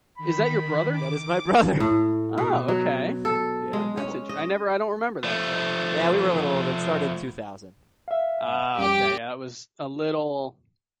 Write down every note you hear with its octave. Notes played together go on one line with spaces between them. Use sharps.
D#3 B5
D6
A2
B2
F#3
A4
G#3
C#4
D#5
F3 A3
E5 F5
F2 G3 C#4 G4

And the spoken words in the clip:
Is that your brother? That is my brother. Oh, okay. yeah, That's interesting. I never, I don't remember that show. yeah. We were a little older. It started in 2000. Ah, okay. Yeah, it was a little,